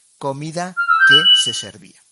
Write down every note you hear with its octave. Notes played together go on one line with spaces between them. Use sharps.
F6
E6
G6
F#7
F#7